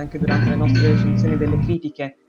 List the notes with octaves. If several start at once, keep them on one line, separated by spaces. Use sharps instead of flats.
F3
A#2 G3
A#1 A#3
A#2 C4
A#1 G3
A#2
A#1
G1